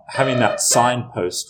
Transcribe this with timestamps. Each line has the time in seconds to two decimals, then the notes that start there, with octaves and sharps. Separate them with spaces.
0.15 D5 D#5
0.72 C5 D#5